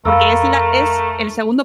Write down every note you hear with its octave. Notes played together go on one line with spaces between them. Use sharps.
F2 A3 A#4 F5 B5 E6